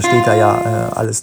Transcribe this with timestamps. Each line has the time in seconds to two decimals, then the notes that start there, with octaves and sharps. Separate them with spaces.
0.04 F4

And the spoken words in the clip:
steht da ja alles